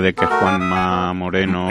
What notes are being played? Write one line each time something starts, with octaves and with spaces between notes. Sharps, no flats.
B3 A4
A3 F#4 A#4
C#4 F5 G#5 D6
E5 D#6
F#5 G#5
B3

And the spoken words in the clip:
de que Juanma Moreno.